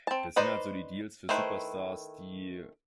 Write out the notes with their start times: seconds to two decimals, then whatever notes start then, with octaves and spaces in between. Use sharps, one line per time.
0.07 C4 A5
0.36 D#4 B4 C5 D5 D#5
1.29 D#3 A3 E4 B4 C5